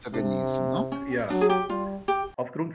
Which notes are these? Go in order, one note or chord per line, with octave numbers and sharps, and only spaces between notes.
C3 D4
C#4
F#3 D4
G#4
G4
G3 F4
G4